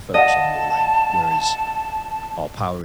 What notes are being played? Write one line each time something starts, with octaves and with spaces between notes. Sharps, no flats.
D5 D#5 F5 F#5 A5